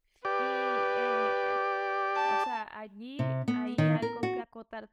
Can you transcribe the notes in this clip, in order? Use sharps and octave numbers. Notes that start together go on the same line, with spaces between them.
G4 B4 D5
A5
C3
B3
D#3
A#4
F#4